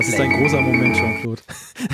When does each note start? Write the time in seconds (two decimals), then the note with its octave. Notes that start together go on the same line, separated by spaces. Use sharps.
0.01 E3 C#7
0.16 F#2 B6
0.31 A3 C#7
0.45 F#2 D7
0.59 E3 D7
0.74 A3 C#7
0.86 F#2 D7
0.98 C#7